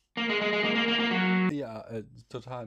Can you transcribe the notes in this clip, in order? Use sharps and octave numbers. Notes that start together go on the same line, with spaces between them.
A#3
G#3
G#3
G#3
A#3
A#3
A#3
A#3
F#3